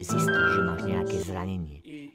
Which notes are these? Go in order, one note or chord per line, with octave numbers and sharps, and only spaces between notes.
A2 E3 G3 E6
G6
F6
E6
A2 G3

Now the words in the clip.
zistíš, že máš nejaké zranenie,